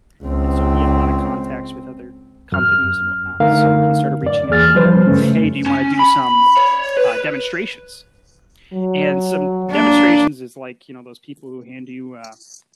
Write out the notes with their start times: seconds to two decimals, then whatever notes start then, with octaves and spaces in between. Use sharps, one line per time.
0.24 C#2 C4
2.52 F#2 F6
3.40 D3 A3 D#4 A#4 F5
4.22 F#2 D5
4.49 E2 A#3 G#4 F6 A6
4.75 F3 G3 B4 C5
5.06 F#2 C#3 A3 C#4
5.66 C#4
5.99 B5
6.57 C#5
6.97 B4
8.74 F#3
9.70 A#3 D4